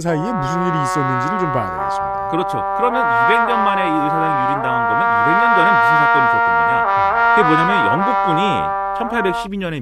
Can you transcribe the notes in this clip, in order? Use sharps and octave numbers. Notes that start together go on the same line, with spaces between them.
F#3
G3
A#3
G3
A#3
G3
A#3
B3
A#3
G3
A#3